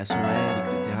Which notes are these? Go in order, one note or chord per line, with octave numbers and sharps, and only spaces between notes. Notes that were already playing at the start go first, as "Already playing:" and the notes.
F#2 F#5
E5
F#2
C#5
F#2 C#5
B3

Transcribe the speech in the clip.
a sur elle, etc.